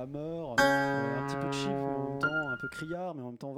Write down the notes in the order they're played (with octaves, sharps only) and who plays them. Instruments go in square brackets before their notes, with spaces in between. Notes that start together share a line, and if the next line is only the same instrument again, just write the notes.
[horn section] C#3 [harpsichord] C#4 [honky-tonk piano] G6
[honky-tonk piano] F6